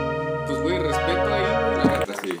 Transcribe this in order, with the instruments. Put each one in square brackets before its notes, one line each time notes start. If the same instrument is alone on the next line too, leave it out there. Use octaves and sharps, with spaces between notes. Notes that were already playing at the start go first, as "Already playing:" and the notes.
Already playing: [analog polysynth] D#2 C#3 A#4 D#5
D#5
C#5 F#5
A#4 D#5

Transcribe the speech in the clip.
Pues, güey, respeto ahí, güey. La neta, sí.